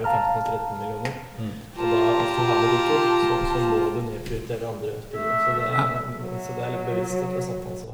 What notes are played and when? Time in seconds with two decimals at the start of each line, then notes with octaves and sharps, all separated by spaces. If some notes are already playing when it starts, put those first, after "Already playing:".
0.04 F5 A5 A#5 F6
1.77 F4 G4 A5 A#5
5.14 A3 E5
6.23 F#3